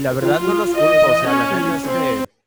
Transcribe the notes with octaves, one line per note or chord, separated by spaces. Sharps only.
F4
D#5
C#4
C4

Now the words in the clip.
la verdad no los culpo, o sea, la neta es que